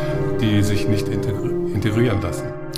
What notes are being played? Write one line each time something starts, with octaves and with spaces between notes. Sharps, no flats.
G2
G#2
G2
F3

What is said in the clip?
die sich nicht integrieren lassen?